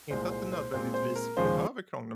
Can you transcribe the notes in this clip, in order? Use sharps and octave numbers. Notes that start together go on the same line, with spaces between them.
C2 A#2 G#3 C5
C5
C5
A#2 G#3 C4 C5
C5
A#4
D#2 C#3 F3 G#3 C5